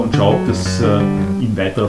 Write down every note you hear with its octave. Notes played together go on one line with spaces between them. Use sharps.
D3
F#3
F#2
F#2
D3
G3
F#2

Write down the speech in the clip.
und schaue, ob das äh, in weiterer